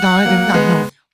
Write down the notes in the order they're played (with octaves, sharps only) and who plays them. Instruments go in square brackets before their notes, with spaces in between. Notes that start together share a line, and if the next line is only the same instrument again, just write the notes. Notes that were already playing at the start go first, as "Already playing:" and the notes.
Already playing: [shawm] F#5
[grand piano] F#3 A#3
G#3 B3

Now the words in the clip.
나와야 되는데 안 나오네요.